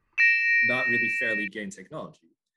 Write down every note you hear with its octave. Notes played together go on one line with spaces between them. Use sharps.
A#6 D7 E7